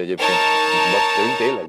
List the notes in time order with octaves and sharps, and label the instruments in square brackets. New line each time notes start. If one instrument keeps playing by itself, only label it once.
[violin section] D#4 A#4 C#5 A5